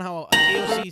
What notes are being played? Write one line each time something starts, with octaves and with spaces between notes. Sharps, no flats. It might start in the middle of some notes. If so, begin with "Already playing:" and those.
D#3 G4 A#5 F#7
G4 A#4
A3 A4 F5